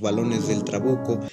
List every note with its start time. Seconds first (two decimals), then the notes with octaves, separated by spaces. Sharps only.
0.06 C#3 F#3
0.21 E3 B3
0.35 D3
0.44 B2 G#3
0.62 G#3
0.81 C#4
1.00 G#2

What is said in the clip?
balones del trabuco